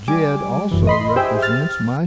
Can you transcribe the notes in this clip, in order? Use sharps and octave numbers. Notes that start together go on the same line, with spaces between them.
G3 G#5 D6
G1 F#2 E3
D#5 B5 C6
G4 G#4 C5 E5 G5
F6 A6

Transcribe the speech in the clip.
Jed also represents my